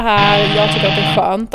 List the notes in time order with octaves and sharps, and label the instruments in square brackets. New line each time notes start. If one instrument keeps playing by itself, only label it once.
[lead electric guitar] C#2 D#3